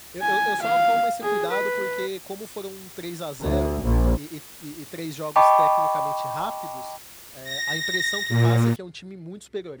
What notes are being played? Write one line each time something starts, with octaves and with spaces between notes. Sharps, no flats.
G#5
F5
G#4
B4
D2
A#1
D#5 G5 A5 B5 C#6 D6
A#6
A#2